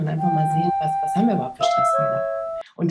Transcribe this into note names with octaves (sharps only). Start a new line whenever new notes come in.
G5
E5 F5 E6
C#5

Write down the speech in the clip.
und einfach mal mhm. sehen, was, was haben wir überhaupt für Stressfelder. Und